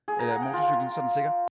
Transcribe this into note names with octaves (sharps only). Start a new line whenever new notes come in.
G#4
A#5
F#5
G5
F4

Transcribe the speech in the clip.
Eller motorcyklen, så er den sikker.